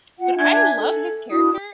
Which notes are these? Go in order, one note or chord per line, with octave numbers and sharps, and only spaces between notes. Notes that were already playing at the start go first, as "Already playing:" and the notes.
F4 F#5
D4 E5 G#5 G#6
A4
D4 E4 F#4 D#6